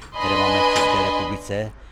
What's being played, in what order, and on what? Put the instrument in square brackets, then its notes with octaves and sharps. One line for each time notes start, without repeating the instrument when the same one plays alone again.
[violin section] D4 B4 D#5 G#5 B5 C6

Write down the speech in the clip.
které máme v České republice.